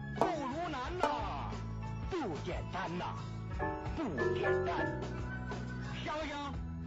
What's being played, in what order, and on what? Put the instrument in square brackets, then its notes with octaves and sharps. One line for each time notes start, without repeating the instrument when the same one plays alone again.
[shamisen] E3
D4
[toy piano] A#5 B5
D#4 G4 A4 D5 F#5
F4 F#4 A4 A#4 D#5
F#4 G#4 C5 D5 D#5 G5
D#4 E4 B4 D5 D#5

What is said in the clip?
不如男呐？不简单呐，不简单。香香，